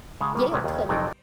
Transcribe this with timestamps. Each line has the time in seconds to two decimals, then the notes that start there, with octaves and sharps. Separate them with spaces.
0.21 C#3 G#3 F5 F#5 A5
0.35 D#3 G3 A#3
0.51 D2 C3 E3 G#3 A3 C#4
0.64 D#2
0.89 F2 C3 F#3 D#4 A#4 D5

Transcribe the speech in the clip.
也有特例，